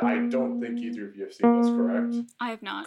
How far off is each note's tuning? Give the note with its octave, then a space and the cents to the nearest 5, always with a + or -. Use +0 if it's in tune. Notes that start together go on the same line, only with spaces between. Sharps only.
A#3 +45
A#3 +25